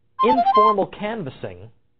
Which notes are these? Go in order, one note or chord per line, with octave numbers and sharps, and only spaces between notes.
C6
A5
F5
G5
C6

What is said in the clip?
informal canvassing